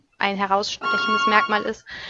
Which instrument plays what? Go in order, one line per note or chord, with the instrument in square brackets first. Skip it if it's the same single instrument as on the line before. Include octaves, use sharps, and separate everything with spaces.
[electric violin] C#6 F6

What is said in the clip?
ein herausstechendes Merkmal ist.